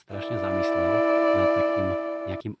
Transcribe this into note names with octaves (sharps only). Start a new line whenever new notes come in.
E4 D5